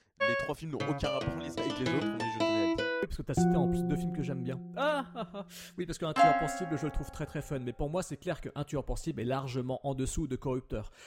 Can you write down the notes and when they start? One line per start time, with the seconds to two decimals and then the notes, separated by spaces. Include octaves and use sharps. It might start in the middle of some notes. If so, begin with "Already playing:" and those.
0.20 C#5
0.80 C#3
1.04 D5
1.21 E2
1.57 E4
1.70 D4
1.86 E3
2.01 G#3
2.20 A5
2.40 E4
2.78 B4
3.37 F3 F4 F#4 F#5
6.16 C4 C#4 F5